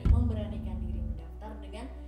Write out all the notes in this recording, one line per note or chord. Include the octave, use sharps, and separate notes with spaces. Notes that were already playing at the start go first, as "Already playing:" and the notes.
G1 D2